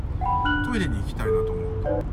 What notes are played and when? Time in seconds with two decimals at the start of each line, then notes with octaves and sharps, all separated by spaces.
0.21 F#5 G5 B5
0.44 D4 F6 F#6 F#7
1.25 A4
1.85 D#4 B4 C5 D5 F#5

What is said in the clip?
トイレに行きたいなと思う